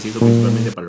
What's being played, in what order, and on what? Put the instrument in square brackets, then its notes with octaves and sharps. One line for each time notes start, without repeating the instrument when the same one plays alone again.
[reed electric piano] A#2